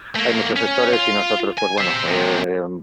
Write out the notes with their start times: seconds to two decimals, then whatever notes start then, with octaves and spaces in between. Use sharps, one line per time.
0.16 A3 A#3
0.56 C#4
0.93 F4
1.58 G#5
1.78 C5 E5
2.08 E2 C3